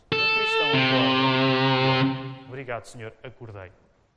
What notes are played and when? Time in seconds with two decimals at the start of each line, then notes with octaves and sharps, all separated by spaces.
0.12 A4
0.74 C3